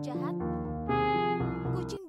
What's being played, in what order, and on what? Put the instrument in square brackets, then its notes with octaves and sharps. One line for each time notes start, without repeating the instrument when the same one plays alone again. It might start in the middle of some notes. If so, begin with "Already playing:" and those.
Already playing: [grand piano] D3
F3
D#2
D#2
[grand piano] C3 [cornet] G#4
[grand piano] F3
C2
C2